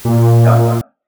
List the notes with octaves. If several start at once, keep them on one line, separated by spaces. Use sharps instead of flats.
A#2